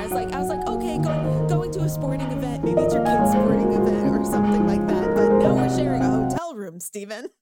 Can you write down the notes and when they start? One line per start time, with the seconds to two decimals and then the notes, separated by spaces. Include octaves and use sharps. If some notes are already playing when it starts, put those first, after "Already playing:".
Already playing: F#3
0.11 F#3 F#5
0.38 F#3 F#5
0.49 G#5
0.59 F#5
0.67 A#3 F5
0.95 D#3 F5
1.09 D#5
1.23 D#3 C5
1.37 A#4
1.51 D#3
1.80 D#3
2.07 C#4
2.35 C#4
2.63 F3 A#4
2.77 D#5
2.91 A#3 F5
3.05 G#5
3.19 G#3 C#5
3.34 C5
3.48 C#3 A#4
3.62 F#4
3.76 G#3 F#4
4.04 C#3
4.33 G#3
4.60 F3
4.88 D#4 F#4
5.02 A#4
5.16 G#3 A#4
5.30 C5
5.44 C3 D#5
5.58 F#5
5.72 F#3 F#5
5.86 F5
6.00 C4 F#5